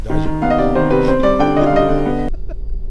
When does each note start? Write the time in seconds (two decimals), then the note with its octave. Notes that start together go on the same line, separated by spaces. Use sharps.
0.10 D#3
0.25 D#3
0.42 B3 F5
0.50 D#5
0.58 C3 D5
0.75 D#3 C5
0.90 C3 B4
1.07 C4 C5
1.23 G3 D5
1.39 D3 G5
1.56 D3 D#5
1.66 F5
1.72 G3 D#5
1.89 D3
2.06 B3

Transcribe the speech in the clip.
大丈夫なんですよ。